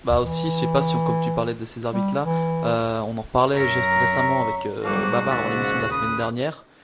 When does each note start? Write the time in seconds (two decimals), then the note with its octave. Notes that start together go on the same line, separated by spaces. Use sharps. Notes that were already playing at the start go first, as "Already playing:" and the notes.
0.22 E3
1.92 G3
2.24 E3
3.56 F#2 A#4 C#5 E5 A#5 C#6
4.84 G#2 F#3 G3 A#3 B3 D4 F#4 F5
5.31 D#2 A#2 C#3 D5 E5 F#5
5.91 B4 D#6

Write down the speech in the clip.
Bah aussi, je sais pas si on, comme tu parlais de ces arbitres-là, euh, on en reparlait juste récemment avec euh, Babar avant l'émission de la semaine dernière,